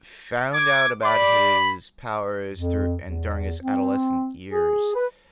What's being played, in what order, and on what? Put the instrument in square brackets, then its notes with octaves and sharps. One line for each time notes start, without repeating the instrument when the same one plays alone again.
[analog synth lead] D6 [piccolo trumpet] G#6
[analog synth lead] D5 [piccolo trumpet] B5
[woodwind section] F2
E2
C4
G#4
B4